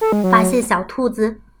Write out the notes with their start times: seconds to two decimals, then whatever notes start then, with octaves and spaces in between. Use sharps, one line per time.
0.01 A4
0.12 G#3
0.24 F#3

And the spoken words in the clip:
发现小兔子